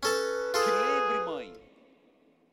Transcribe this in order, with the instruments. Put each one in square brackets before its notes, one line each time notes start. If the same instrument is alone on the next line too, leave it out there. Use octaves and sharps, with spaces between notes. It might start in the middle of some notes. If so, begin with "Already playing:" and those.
[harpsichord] C#4 A4 A5 [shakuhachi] B4
[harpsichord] F4 A4 [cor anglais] G#4